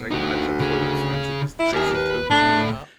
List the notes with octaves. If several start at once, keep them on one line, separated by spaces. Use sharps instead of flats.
D2 D#4 G4
C#3 G#4
E4
D#2 G4 G#5
B4
A2 D4 A4